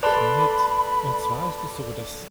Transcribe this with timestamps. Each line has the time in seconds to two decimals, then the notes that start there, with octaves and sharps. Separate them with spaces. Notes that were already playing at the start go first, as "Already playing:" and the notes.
0.03 A4 B4 D5 A5 B5 C6